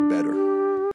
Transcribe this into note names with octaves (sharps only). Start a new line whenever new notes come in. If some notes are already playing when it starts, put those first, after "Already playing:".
Already playing: D4
G4